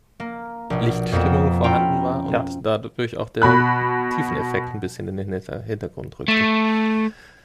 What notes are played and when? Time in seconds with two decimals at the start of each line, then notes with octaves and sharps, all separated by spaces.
0.20 A#3
0.70 A#1 B2
1.12 F2 A#3 B3
1.64 C#4 E4 F4 G5 A#5 B5
3.42 B2 B5 F#6
6.28 A3